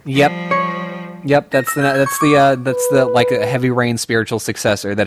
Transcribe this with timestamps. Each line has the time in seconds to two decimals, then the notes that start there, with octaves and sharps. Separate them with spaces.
0.14 F3 G3
0.51 C#5
1.53 A#6
1.67 E6
1.81 G6
1.95 G#6
2.06 C#6
2.21 D6
2.70 B4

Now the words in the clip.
Yep. Yep, that's the that's the uh, that's the like a heavy rain spiritual successor that